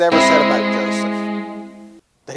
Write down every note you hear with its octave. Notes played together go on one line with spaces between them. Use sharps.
G#3 C4 E4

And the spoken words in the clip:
ever said about Joseph that